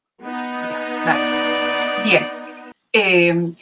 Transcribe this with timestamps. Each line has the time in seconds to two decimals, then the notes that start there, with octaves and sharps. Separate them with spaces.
0.23 B3 D#4
1.12 D5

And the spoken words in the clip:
Ya, dale. Bien. Eh,